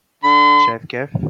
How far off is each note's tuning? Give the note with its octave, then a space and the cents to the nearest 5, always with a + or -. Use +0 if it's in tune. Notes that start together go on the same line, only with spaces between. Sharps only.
D3 +0 C6 -45